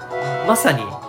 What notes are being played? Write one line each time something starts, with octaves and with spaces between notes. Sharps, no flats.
F#4 B4 E5 F5